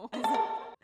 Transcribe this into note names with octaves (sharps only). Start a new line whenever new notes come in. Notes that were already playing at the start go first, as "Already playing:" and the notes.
D#5
A5
A#4